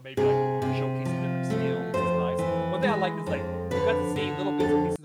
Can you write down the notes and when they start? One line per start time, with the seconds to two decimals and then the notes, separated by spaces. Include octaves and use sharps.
0.17 C3 G#4
0.62 C3
1.05 F3
1.50 A3
1.94 F2 C5
2.39 E3
2.83 G#3
3.26 F2
3.71 D3 B4
4.16 D3
4.60 F2 A4